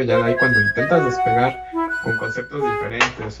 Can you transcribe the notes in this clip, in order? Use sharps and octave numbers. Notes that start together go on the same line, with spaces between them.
C5
E5
G#6
D#5
F#4
F#5
E4
F#6
G#4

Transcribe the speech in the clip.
y ya de ahí cuando intentas despegar con conceptos diferentes